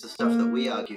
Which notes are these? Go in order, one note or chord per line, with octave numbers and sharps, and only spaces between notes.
A#3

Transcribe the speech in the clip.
the stuff that we argue